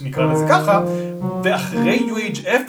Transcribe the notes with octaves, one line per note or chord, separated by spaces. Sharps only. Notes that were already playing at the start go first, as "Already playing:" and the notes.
D#3
F3
F#3
A#3